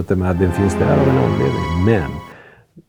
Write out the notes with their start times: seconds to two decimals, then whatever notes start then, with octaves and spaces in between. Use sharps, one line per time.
0.23 F2 C3 F3 G#3 G5 A5
0.82 B5 C#6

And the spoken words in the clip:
att den finns där av en anledning. Men